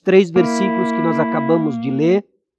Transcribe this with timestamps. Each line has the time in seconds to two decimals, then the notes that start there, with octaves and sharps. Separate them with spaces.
0.36 A#3 E4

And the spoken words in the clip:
três versículos que nós acabamos de ler,